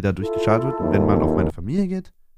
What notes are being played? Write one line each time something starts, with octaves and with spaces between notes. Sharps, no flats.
E4 F4 A4
D#2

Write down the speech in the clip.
dadurch geschadet wird. Und wenn man auf meine Familie geht,